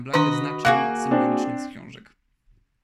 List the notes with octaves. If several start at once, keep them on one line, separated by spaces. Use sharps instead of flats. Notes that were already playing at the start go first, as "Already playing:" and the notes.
D#3 D4 F#4 B4 D#5
A#3 F#4 G#4 F5 F#6
C4 D4